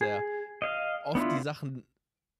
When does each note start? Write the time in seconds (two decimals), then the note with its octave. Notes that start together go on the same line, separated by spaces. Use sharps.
0.01 G#4
0.62 D#5 F5
1.15 B3 D4 E4 F4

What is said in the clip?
er oft die Sachen